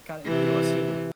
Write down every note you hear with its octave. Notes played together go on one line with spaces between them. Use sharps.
C3 E3